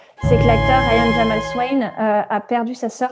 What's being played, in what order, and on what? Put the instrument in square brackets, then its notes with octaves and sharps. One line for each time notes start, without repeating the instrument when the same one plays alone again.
[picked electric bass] A1 D2 [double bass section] E3 [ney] C#5 [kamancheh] G#5 C6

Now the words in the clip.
C'est que l'acteur Ryan Jamal Swain euh, a perdu sa sœur.